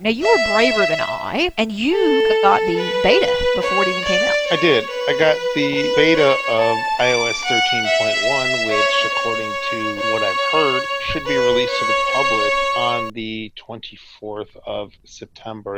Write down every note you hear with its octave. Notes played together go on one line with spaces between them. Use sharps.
E5
A4
B4
C#5
D5
C#5
B4
B4
C#5
A5
D6
F#5
E5
C#5
C#5
C#5
B4
C#5
C#5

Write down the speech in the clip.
Now, you were braver than I, and you got the beta before it even came out. I did. I got the beta of iOS 13.1, which, according to what I've heard, should be released to the public on the 24th of September.